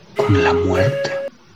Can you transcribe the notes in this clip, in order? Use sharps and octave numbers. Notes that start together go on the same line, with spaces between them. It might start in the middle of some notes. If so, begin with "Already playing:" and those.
G#4
C#5